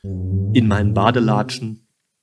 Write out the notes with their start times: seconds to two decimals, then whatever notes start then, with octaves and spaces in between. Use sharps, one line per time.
0.04 G2
0.12 F#2
0.31 G2
0.49 A2
0.68 F#2
0.80 G2
0.86 A2
1.05 B2
1.24 C3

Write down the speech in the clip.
in meinen Badelatschen